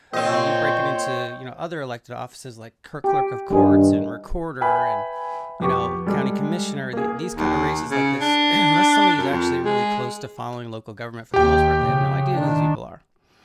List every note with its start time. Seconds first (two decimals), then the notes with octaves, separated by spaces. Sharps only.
0.13 A#2 C4 C5 C#5 D#5 G5
3.04 G4
3.50 G2 D#3 G3 G#4
4.61 B4 E5 G5 G#5 B5
5.60 F2 B3 G4 C#6
6.06 G3 G#3 A4
6.93 A#3 G#4
7.37 D#2
7.91 C#3
8.21 D4
9.18 F#2
9.30 F2
9.65 G#3
11.34 D#2 G4 G5
11.84 C#3
12.33 D#3 D4